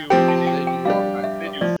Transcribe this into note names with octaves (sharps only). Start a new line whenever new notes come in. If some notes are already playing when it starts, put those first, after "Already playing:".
F3 C4 G4 G5
A5
G5
G5
G3 D4 G4 F5
E5
F3 D5